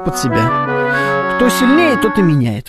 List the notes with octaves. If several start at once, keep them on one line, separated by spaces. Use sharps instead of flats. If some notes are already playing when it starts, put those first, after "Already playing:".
Already playing: F#3
B3
B3 E4 E5
C#3 D4 D5
C#3 B3 B4
C#3
C#4 C#5
F#3
F#3
F#3
B3
A2
D4
D4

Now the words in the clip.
под себя. Кто сильнее, тот и меняет